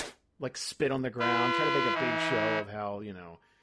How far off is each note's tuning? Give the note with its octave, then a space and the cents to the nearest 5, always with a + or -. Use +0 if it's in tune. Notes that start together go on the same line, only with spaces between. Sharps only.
F4 -40 B4 +0
E3 +0 D#4 +45